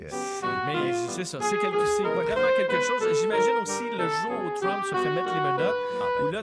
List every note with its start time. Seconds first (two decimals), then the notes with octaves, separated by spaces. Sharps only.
0.09 C#3 F#3 B3 G4
0.41 B2 G3 B3 F#4
0.73 G#2 E3 G#3 B3 F4
1.06 A2 E3 G3 B3
1.38 A#2 F3 A#3 G#4
1.70 G#2 F3 A#3 G#4
2.03 C3 E3 G#3 B3 A#4
2.34 D3 F#3 A#3 C5
2.67 G#2 E3 G#3 B3 B4
2.99 B2 G3 A#3 A4
3.31 G#2 D#3 F#3 A#4
3.64 G2 D3 G3 A#4
3.96 C3 E3 G3 A#3 A4
4.28 F#2 C#3 F#3 B3 G#4
4.60 C#3 F#3 B3 G4
4.92 B2 G3 B3 F#4
5.25 D3 G3 A#3 F#4
5.57 G2 D3 F#3 A#3 B4
5.89 A2 F#3 A#3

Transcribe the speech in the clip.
euh, c'est- Mais, c'est ça, c'est quelque, c'est vraiment quelque chose. J'imagine aussi le jour où Trump se fait mettre les menottes, Ah, ben où là,